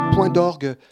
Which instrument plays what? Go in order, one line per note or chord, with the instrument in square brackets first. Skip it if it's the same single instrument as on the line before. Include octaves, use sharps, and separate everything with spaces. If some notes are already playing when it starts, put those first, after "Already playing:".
Already playing: [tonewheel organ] C#3 E3 B3 E4 [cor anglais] D4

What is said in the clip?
point d'orgue,